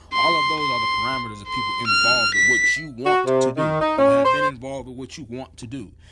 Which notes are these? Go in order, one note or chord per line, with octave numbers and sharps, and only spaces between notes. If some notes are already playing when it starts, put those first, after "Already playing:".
C6
C6
C6
F6
B6
F#4
C3
D#3
D#4
C#4
C5